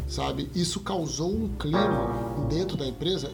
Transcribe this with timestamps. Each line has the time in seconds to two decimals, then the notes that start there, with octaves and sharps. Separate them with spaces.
1.74 A#2 C#3 G3 C#4 G4 D#5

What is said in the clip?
Sabe? Isso causou um clima dentro da empresa.